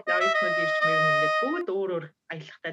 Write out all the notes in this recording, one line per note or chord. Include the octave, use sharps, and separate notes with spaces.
D#5
E5
D#5
D#5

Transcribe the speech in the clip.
оюутнууд ирж мэрнэ ингээд бүгд өөр өөр аялахтай.